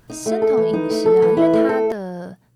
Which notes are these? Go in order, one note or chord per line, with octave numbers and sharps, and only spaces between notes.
D#4
A3
A4
E3
D#4
A3
A4
E3
E4
A3
A4